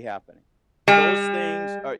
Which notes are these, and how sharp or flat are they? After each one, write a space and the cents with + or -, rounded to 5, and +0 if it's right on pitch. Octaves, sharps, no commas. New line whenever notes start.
G3 +40